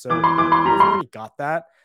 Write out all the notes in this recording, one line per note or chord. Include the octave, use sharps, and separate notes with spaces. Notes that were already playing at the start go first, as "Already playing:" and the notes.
E3 D6
C6
E3 D6
C6
G3 A#5
C6